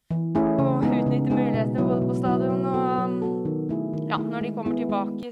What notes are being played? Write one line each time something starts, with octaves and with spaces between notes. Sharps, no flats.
E3
A3 C#4 E4 G#4
C#3
G#3 B3 D#4 G#4
C#3
G#3 B3 D#4 G#4
B2
F#3 B3 E4
B2
F#3 B3 E4
F#3
B3 F#4 A4
F#3
B3 F#4 A4
D#3
A3 E4 G#4
D#3
A3 E4 G#4
G#3
B3 E4 G#4
G#3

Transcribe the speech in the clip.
å utnytte mulighetene både på stadion og ja, når de kommer tilbake